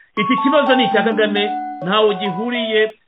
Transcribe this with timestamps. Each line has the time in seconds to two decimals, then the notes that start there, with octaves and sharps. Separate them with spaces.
0.17 C#6
0.38 A5
0.67 G5
0.91 A3
1.12 D4
1.36 F#5
1.82 C#5
2.09 F#5
2.26 B5
2.55 E5